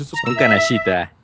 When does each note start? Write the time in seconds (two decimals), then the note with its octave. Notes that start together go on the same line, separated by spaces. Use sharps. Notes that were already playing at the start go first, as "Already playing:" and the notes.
0.14 A#5
0.26 E6
0.37 E5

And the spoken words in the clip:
Estos un canachita.